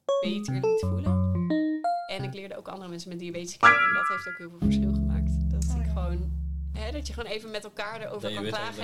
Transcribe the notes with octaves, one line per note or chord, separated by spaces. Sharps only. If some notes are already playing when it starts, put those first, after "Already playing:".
C#5
G#3
C3
A4
F#2
F#2
F3
D#4
F5
C3
D6 E6 F6 G#6 B6 D7
C#2 E3